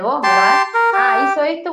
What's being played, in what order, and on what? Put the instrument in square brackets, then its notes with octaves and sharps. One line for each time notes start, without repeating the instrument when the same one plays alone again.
[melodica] G4 A5 C6
A#4
G4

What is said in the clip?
vos, ¿verdad? Ah, hizo esto,